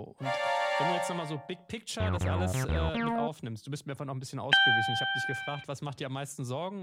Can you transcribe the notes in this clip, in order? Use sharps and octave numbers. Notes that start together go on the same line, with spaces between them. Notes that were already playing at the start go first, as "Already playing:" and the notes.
C#5 D5 F5 G5 A5 A#5
F#2
F#2
C3
D#2
A#3
G5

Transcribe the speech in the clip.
Und wenn du jetzt nochmal so Big Picture das alles äh, mit aufnimmst, du bist mir davon auch ein bisschen ausgewichen. Ich habe dich gefragt, was macht dir am meisten Sorgen?